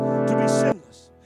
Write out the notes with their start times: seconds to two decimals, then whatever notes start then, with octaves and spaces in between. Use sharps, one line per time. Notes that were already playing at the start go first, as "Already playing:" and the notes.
Already playing: C3 E3 A3 D4